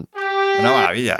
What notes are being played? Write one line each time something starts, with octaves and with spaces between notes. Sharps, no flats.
G4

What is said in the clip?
Una maravilla.